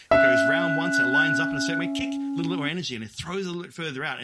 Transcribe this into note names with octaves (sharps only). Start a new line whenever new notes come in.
C#4 E5 F#6